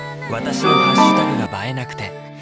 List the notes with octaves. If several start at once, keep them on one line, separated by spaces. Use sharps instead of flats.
G3 A#3 C4
F#3 D6 D#6
D#4 A5 B5